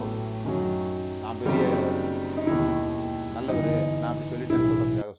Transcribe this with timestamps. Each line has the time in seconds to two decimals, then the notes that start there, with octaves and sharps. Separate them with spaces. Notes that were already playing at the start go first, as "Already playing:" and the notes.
Already playing: A1 A2 F#3 A3 B3
0.44 F#2 D#3 F#3
1.45 F#1 F#2 D#3 F#3 G3 C4 G4
2.37 D#4
2.47 E1 D#2 D#3 E4
3.48 G1 G2 E3 D#4
4.50 B1 A2 E3 G3 E4